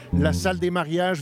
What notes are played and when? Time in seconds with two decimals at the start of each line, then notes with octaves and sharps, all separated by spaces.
0.13 F2